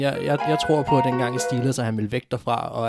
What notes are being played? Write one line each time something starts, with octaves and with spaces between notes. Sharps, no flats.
A#4
F5 G#5 B5
B4
F5 A#5
F#4
B4 F5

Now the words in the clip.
jeg, jeg, jeg tror på, at dengang i Steelers, at han ville væk derfra, og